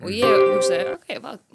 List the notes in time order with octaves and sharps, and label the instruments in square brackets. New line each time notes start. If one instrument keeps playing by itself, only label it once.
[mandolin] G4 [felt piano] C5